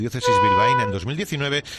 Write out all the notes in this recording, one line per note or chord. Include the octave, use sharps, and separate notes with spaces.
B4